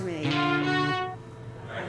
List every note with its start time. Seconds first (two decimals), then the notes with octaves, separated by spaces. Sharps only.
0.25 C#3
0.31 D3 F4
0.64 F#4